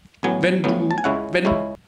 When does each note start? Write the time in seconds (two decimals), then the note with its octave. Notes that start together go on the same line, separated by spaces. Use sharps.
0.23 A1 A2 F#3 B3 G#5
0.64 A1 A2 F#3 B3
0.91 A5
0.98 G#5
1.04 C#2 C#3 G#3 C#4 E4 F#5
1.45 C#2 C#3 G#3 C#4 E4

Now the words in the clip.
wenn du, wenn